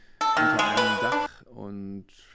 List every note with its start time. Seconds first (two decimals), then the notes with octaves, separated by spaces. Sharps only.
0.21 A4
0.37 D#3
0.59 G#3
0.77 B4
1.12 D4